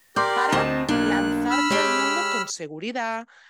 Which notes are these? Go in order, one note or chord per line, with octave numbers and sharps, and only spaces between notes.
G4 A#4 D5 C6 D6 G6
D2 C4 D#5 A5
B1 A#3 D4 F#6
B5 E6 F6
G#3 G4 C#5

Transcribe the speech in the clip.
para lanzarte al mundo con seguridad,